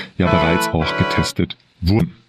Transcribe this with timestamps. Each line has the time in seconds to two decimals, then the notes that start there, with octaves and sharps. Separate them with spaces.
0.23 E3 A3 E4 B4
0.79 D3 F#3 C#4 E4 B4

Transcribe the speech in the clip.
ja bereits auch getestet wurden.